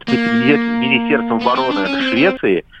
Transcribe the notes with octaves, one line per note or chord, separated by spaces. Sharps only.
A#3
B3
C4
D4
C#4
C4
C4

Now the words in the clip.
Министерства обороны Швеции